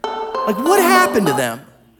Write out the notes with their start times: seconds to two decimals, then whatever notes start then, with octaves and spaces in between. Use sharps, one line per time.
0.04 A4
0.34 C5
0.66 D4
0.77 B3
0.95 G3
1.26 G#4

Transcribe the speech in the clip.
Like, what happened to them?